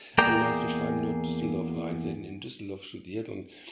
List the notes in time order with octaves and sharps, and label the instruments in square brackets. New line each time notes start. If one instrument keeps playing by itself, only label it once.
[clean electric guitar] E2 A#3 G#4 D5 G5 A#5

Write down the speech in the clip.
aber die meisten schreiben nur Düsseldorf rein. Sie hätten in Düsseldorf studiert und